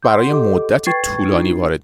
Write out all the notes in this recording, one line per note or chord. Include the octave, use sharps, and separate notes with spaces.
F#5 C6 D6 G6
G4 A4 D#5 D6
B4 G5 C#6 G#6 A6 C7
D4 D#4 F4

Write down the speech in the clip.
برای مدتی طولانی وارد